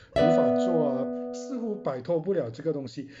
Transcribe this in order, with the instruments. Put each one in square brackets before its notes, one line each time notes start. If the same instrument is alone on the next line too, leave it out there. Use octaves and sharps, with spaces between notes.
[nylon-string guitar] B3 B4 D5 E5